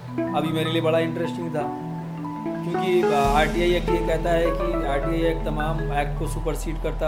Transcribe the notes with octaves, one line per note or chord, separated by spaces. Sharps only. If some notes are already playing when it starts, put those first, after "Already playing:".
Already playing: B2
B3
E4
F#3
B2
B2
B3
B3
B3
B3
D4 F#4
E3
E3
D4
A3
E4
E3
A3 F#4
A3
G#4
A3
A3
A3
E3
E4 A4
D3
G#4
G#4 C#5
E4 D5
E5
G#4
C#5
D3 E5
G#4
A3
D3
G#4
D3
A2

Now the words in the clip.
अभी मेरे लिए बड़ा इंटरेस्टिंग था क्योंकि आर टी एक्ट ये कहता है कि आर एक्ट तमाम एक्ट को सुपरसीड करता